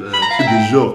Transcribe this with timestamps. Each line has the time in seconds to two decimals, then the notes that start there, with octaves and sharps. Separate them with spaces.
0.14 B5
0.22 A#5
0.31 F5
0.39 E5
0.47 G5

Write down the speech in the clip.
Ouais. des genres,